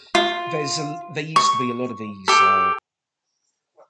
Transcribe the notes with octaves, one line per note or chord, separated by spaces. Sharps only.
F4
C#6
G4 A4